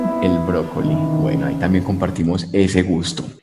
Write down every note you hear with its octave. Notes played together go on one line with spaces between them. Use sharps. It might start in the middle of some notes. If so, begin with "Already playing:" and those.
Already playing: B3 E4
B3
D#3
E3
D#3
C#3